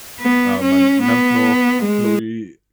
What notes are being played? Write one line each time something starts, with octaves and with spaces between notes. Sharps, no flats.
B3
C#4
B3
G#3